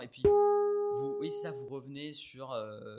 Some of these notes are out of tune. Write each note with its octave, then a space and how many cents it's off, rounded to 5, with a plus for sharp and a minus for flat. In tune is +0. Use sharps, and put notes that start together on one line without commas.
G#4 -20